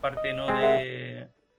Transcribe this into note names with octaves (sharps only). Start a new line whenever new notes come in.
D#5
G#3 C4
G#4 A#4 E5 F#5